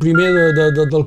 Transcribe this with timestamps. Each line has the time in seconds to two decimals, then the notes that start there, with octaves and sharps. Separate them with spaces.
0.15 F6
0.25 B6
0.36 G#6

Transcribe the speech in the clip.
primer de, de, de, del